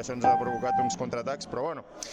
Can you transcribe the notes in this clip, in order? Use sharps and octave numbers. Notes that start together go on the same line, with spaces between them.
G5